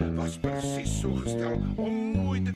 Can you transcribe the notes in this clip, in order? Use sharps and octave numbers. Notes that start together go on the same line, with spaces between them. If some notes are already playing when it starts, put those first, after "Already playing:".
E2
C#3
C#3
G#1
C2
A#2
G1
A3
F#2